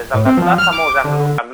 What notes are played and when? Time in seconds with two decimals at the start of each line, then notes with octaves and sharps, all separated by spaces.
0.14 A2
0.25 C4
0.37 F3
0.58 F6
0.73 D6
1.04 D3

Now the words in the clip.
des de la temporada famosa amb, Lu amb